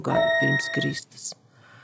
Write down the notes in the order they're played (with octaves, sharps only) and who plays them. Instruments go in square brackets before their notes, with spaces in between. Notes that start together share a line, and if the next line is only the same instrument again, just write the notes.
[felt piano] E5 A#5 [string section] A#6